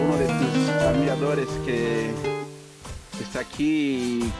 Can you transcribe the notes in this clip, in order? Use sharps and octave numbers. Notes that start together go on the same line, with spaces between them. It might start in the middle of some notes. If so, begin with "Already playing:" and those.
Already playing: E3 B3
D#3 A#3
B3
C4
D4
E4
F4
G4
D#3
D3
G#4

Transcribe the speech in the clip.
uno de tus admiradores que está aquí,